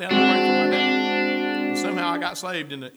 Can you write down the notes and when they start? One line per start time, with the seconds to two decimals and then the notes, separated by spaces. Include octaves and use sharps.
0.11 G#3 C4 D4 F#4
0.73 D4